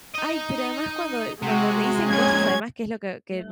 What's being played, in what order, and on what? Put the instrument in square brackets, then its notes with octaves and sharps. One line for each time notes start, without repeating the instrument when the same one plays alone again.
[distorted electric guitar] D#4 D#5
[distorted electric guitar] C3 [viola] G#3 [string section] F#4
[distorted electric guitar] F2 A#2 [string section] C#4 G#6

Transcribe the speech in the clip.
Ay, pero además cuando, cuando te dicen cosas, además que es lo que, que No.